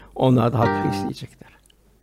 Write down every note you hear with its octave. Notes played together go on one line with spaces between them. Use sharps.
G2 G4 A#4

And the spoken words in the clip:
Onlar da hakkı isteyecekler.